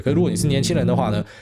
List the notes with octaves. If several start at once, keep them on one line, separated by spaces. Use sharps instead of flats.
A#1 A2 F3 A3
A#1 A2 F3 A3
A#1 A2 F3 A3
A2 F3 A3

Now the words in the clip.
可是如果你是年轻人的话呢，